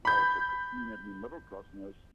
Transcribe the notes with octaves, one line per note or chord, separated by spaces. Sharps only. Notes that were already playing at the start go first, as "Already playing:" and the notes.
B5 G6